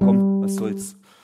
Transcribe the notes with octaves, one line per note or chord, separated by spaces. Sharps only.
G3